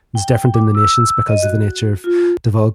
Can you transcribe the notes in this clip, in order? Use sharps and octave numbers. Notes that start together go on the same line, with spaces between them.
G5
D6
E6
D#5
F#4
F4